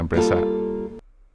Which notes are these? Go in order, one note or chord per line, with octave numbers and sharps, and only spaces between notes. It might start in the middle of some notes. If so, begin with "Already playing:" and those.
G3 A#3 F4 A4